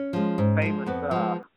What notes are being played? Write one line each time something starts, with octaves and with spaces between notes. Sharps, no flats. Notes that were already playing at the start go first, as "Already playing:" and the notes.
Already playing: C#4
F3 G#3
G#2
F3 G#3
F2 B3
F3 G#3